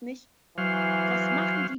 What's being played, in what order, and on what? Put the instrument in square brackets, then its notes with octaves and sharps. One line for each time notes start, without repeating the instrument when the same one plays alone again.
[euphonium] E3 [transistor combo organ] F#3 C5 F5